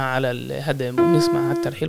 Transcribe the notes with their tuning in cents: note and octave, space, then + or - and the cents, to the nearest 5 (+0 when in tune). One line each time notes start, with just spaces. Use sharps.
F4 -45